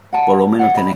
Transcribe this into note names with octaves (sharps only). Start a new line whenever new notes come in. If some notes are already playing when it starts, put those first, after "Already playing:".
F#5 A5
C#5 D5 F#5
D#5 B5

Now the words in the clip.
por lo menos tenés